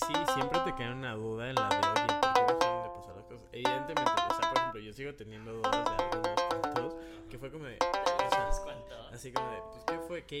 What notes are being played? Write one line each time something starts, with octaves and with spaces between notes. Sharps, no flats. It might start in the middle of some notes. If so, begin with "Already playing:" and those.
E4
D4
C4
B3
C4
C4
D4
E4
D4
D4
C4
B3
E3
F3
D4
D4
E4
F4
E4
E4
E4
C4
D4
E4
F3
E3
F3
F3
E3
D3
E3
F3
G3
F3
G3
G3
A3
E3